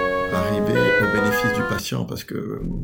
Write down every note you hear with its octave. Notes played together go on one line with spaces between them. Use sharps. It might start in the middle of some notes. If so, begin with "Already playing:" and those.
Already playing: F#2 C#5
G#3
G#2 B4
A#4
B3
G#4
F4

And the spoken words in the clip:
arriver au bénéfice du patient parce que